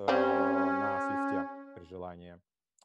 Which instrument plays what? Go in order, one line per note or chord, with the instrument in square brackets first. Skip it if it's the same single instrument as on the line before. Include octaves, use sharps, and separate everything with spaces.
[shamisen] G3 C4 [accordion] C#4